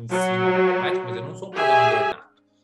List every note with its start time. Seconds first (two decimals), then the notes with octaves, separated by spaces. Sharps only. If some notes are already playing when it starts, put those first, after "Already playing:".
0.11 F#3
1.54 G4 G#4 E5 G#5